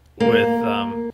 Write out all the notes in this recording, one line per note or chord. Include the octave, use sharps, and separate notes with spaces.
A#3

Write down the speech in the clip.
with um,